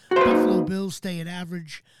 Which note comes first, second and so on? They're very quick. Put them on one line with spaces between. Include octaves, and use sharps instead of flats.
F#4 C5 B4 A#3 D#4